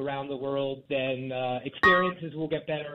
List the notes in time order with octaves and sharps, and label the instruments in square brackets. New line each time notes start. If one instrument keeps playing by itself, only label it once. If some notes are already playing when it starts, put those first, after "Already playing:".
[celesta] C#6 D#6 [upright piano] A#6